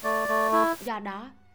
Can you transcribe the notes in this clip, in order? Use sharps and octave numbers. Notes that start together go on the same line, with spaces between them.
A3 D5
A3
E4